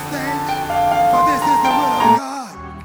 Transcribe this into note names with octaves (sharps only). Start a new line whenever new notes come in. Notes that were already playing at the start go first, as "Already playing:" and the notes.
Already playing: F2 D3
A5
G5
F5
F5
C6
A#5
G5
A5
A#2 A3 A#5